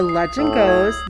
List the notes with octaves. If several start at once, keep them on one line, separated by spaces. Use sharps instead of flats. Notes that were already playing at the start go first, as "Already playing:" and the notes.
Already playing: D#6
C7
A2 E6
G#6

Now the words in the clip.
legend goes